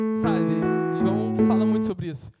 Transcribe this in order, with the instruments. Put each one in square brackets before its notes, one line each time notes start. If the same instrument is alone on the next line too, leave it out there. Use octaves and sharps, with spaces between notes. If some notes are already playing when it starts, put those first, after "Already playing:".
Already playing: [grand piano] A3
E3
F#4
A2
A3